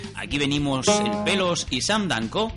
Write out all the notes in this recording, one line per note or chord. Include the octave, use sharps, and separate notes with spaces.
G#3